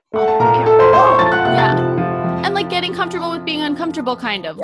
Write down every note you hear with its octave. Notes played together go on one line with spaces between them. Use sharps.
A3 F#5
A5
A#2 A#4 A#5
A3 A4 A5
C5 C6
A3 C5 C6
C#5 C#6
F3 A5 A6
F#5 F#6
C3 F#5 F#6
A5 A6
F3
F3
F2